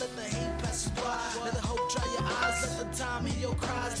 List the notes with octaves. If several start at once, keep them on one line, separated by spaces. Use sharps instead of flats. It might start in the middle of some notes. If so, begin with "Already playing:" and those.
B4
C5
F5